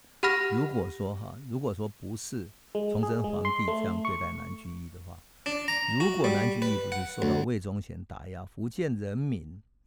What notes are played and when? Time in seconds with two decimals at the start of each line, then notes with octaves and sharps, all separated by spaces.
0.23 G4 F#5 B5 F6 A#6
2.75 G#3
3.03 G#4
3.24 G#3
3.45 C6
3.68 A3
4.05 C#6
5.46 D4
5.68 A#5
6.00 F#4
6.24 G3
6.62 B4
6.92 F#5
7.22 D2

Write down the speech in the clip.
如果说哈，如果说不是崇祯皇帝这样对待南居易的话。如果南居易不是受到魏忠贤打压，福建人民